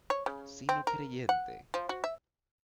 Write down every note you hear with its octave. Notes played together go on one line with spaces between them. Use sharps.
C#5
C#3
C4
A#4
F#5
F3
F#4
E5